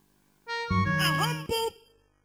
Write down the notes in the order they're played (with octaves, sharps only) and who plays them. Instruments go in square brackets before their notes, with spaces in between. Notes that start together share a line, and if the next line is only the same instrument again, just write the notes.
[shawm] A#4
[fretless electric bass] G2 F#3 [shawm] C#6
[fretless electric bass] D#3 [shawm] C#5